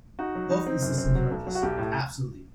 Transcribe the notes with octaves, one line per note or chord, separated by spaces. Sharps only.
D#4 F#4
F#3
D#4
C4
F#2
C4
F#3
B1
F#3
F#4
B1 G4
A2